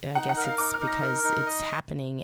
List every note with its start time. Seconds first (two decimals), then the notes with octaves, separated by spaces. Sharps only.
0.15 D#4 F#5
0.29 F#5
0.37 A#4
0.44 F5
0.58 D#4 D6
0.74 F6
0.81 D#4
0.87 A#6
1.02 A#4
1.24 D#4
1.47 D#5